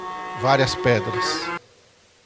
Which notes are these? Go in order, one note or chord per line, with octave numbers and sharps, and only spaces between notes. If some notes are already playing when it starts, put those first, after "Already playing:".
Already playing: F#3
F#3
D#3
E3
F3